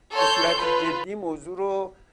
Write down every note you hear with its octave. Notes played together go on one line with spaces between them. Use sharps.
A4 C#5 C6 G6
F4 B4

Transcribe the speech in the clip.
به صورت جدی موضوع رو